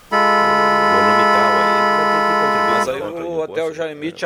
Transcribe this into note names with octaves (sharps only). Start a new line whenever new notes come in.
G#3 F4 A4 B5